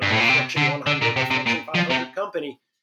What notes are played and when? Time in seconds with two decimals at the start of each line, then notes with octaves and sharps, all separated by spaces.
0.02 G2
0.10 A2
0.19 A#2
0.28 C3
0.57 D3
0.87 D3
1.02 A#2
1.16 C3
1.31 C3
1.46 A#2
1.74 F3
1.90 C3